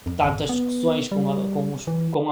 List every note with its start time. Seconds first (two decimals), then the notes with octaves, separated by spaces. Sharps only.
0.06 F2
0.24 G#1
0.49 B3
1.12 G3
1.87 E3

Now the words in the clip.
portanto as discussões com, a, com os com